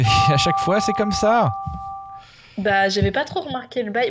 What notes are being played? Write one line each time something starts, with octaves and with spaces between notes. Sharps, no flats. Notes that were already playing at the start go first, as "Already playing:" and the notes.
G5 D6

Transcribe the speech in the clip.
À chaque fois, c'est comme ça. Bah, j'avais pas trop remarqué le bail.